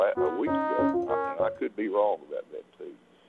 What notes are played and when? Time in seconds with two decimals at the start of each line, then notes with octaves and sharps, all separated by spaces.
0.16 B3 F#4
0.47 C#4 D#4
0.79 C#4
0.93 F4
1.09 C#4 A#4
1.40 C#5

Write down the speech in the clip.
a week ago, and I could be wrong about that too.